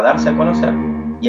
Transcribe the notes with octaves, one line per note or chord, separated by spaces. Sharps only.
D#2